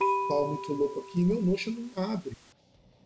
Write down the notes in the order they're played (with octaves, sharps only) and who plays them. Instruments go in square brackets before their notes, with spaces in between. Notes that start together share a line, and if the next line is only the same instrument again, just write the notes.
[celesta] G4 B5 D#7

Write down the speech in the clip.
um pau muito louco aqui e meu Notion não abre.